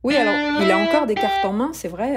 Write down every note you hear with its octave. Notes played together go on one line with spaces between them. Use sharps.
D4
E4
G4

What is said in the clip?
Oui, alors il a encore des cartes en main, c'est vrai.